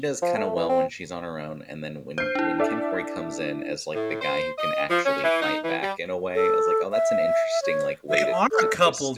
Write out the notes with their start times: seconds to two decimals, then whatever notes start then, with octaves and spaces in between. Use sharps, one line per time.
0.22 F3
0.37 A3
0.56 E3
0.69 C4
2.18 C5 G6 C7
2.35 D4 E4
2.58 A4 D5 E5
3.94 A2
4.21 C5
4.58 D#5
4.90 F3
5.05 C#4
5.24 E3
5.42 D#4
5.64 E3
5.82 G3
6.35 A4
6.92 E5
7.62 C#5
8.09 E5
8.51 A4